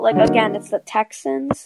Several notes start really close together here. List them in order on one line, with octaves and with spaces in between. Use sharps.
D3 F#3 D#4 A#3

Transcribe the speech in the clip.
like again, it's the Texans.